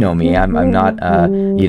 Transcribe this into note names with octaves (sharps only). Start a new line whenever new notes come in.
C4
A#3
C4
A#3
A3
G3
F3
G3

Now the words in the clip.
know me, I'm, I'm not, uh, you